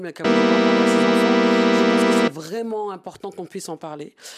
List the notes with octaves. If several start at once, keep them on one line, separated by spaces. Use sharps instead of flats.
G3 A#3 B3 E4